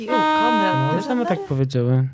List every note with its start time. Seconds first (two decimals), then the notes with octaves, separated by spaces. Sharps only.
0.09 D#4